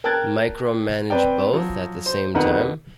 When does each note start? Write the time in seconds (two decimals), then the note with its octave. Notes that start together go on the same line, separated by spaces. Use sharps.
0.04 A#4 G5 A5 F#6 G#6 A6
1.10 C4 B4 D5 G5
1.53 F3 F#3
2.06 C5
2.35 E1 F2 D#3 B4 F#5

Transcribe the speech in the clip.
micromanage both at the same time.